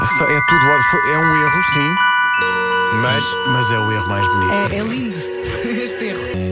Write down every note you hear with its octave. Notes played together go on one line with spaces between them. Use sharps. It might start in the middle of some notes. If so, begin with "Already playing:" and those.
Already playing: B5 D6 F#6
C7
B6
B5 D6 F#6 A6
B6
B5 D6 F#6 B6
D7
F#7
B5 D6 F#6 F#7
E7
B5 F#6 F#7
F#7
B5 F#6 F#7
B5 F#6